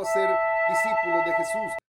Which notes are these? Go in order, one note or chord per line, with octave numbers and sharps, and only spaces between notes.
E5 A5